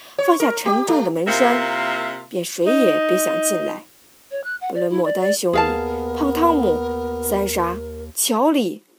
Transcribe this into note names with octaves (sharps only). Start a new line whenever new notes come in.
C#5
A#4
G4
A3
C3 A#3 E4 F4 A#4 E5
D#4
C#5
F#6
F#5
D5
E4
D5
D5
D#2 B3 G#4 A#4 F5 A5